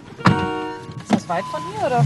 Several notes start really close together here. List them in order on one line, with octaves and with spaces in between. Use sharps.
A#4 F#4 D#4